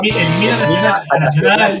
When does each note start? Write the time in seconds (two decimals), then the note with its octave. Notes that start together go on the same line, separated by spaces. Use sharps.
0.10 B2 E3 A3 D#4
0.61 D4 D5 B5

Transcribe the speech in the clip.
elimina, a Elimina Nacional, a Nacional.